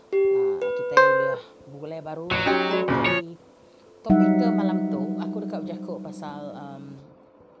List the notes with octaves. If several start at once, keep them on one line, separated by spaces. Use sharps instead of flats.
G4
B4
C5
A1 F#3
C#4 D#4 F#4 G4 D#5
F#4 D5 B5
F#1 A#2 C#3
F3 C#5
F#3 G3 D#4 E5 F#5